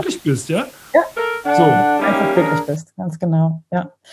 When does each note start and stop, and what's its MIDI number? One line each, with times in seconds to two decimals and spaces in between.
1.15 1.36 69
1.15 1.36 70
1.46 1.96 50
1.46 1.98 62
1.46 1.96 78
2.00 2.57 55
2.00 2.57 58
2.00 2.57 61
2.00 2.30 63
2.00 2.30 64
2.00 2.30 67
2.36 2.61 62
2.36 2.61 68
2.36 2.61 70